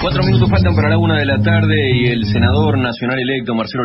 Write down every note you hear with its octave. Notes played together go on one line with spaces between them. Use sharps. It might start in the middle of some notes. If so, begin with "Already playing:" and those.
C#3
A#2
F#2
G#2
F2
F#2
G#2
G#2
C3
G#2
F#2
G#2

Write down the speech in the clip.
Cuatro minutos faltan para la una de la tarde y el senador nacional electo Marcelo